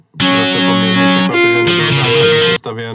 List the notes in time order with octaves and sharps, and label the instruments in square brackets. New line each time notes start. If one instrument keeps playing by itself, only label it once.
[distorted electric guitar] F#3 [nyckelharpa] C#4
[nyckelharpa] C#4
C#4
F4
[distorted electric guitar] F3
D#3
C#3
[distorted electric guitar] B2 [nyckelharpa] A#4
[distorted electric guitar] C#3
F3
D#3
F3